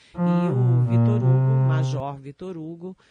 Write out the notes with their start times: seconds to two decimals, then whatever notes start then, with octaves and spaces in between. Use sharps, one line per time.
0.16 F3
0.52 B2
0.88 A#2
1.24 C3